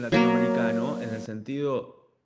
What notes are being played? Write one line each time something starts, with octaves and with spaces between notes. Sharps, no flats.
F#3 A#3 A#4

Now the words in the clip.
latinoamericano, en el sentido,